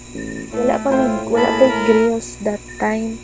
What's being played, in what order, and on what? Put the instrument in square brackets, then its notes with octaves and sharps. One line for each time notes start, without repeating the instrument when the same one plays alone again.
[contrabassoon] A1
[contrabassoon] A2 [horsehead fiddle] A3
[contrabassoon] A2 [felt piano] E4 C5 G5 [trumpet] F4
[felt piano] A#3 A4 [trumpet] G#4 [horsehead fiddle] A5 B5
[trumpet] A#4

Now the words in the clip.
Wala pa mi wala pa yung grills that time.